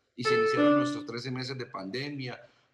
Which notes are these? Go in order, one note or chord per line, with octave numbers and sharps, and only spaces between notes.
A4
D4